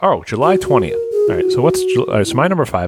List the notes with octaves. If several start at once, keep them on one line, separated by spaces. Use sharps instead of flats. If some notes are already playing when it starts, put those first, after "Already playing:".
F#4
F#4
A#4
G#4
E4
F#4
E4